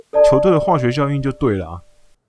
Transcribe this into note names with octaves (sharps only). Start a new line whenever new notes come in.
A4 D5 A5